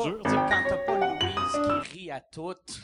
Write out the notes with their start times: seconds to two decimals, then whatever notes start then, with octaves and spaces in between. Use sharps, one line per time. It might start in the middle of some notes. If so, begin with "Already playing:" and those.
0.25 G#1
0.37 G5
0.51 A#6
0.65 C#5
0.88 G4
1.02 F#5
1.21 F#7
1.37 D#6
1.54 D4
1.70 E6